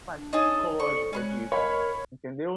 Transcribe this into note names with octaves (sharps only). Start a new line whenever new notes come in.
D4
D#4 G#4 A4 C#5 D#5
A4 C5 D5 C#6
G#3 C#4 C6 F#6
A#4 C#5 D#5 F5 B5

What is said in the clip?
parte psicológica disso, entendeu?